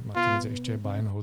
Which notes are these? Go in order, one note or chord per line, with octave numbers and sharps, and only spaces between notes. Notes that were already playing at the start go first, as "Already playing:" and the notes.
B2 B3 F4
C3 C4